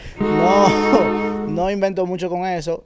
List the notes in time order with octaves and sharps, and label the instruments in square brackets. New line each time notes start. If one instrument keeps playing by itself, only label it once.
[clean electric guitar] G#3 [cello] D#4 [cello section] F#4 [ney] A4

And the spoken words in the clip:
no, no invento mucho con eso.